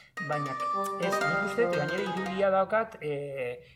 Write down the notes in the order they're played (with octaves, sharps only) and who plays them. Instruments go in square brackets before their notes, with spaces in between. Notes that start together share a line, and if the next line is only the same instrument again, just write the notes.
[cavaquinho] D#5
D5
D5
D5
[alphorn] G3
[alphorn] G3 [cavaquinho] C5
[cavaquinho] D#5
F5
[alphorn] G3
F3
[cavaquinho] C5
C5
B4
G#4
D#4
F4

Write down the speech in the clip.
baina ez, nik uste, gainera irudia daukat, e,